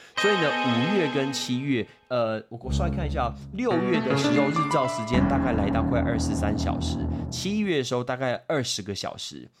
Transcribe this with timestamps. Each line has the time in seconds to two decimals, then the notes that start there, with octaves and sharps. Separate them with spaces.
0.17 B3 G#4 A4 C5 D#5 G6 D#7 E7
2.66 C#2
3.71 B2
3.94 A3
4.10 C#3
4.24 D4
4.36 C7
4.56 D6
4.71 B5
4.85 E5
5.13 E1 D#2 G3 C#4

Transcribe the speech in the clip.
所以呢，五月跟七月，呃，我我稍微看一下，六月的时候日照时间大概来到快二十三小时，七月的时候大概二十个小时。